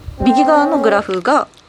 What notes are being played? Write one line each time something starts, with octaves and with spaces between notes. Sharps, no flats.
C4
C#4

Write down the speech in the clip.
右側のグラフが、